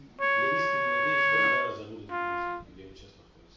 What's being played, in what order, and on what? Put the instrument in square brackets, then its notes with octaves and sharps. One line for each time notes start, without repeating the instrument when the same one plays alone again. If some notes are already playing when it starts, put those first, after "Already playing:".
[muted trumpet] C#5
F4